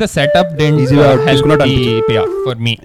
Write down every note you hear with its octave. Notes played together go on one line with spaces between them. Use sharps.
D5
A#4
A4
C5
A#4
A4
A4
A4
G4
A4
F4
G4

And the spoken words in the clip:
The setup didn't Easy way uh, out help తీసుకున్నట్టు the అనిపించింది. payoff for me.